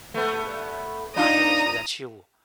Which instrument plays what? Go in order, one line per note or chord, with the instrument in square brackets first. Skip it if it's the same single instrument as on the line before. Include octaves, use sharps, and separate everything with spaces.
[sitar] A3 B3
[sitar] D4 D#4 F4 [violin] A#5 D#6